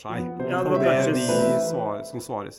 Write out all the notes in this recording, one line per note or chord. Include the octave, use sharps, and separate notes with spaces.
F3 B3
C3 C5
G3 B3 E5
D5
C3 C5
E3 A3 C4 B4
E5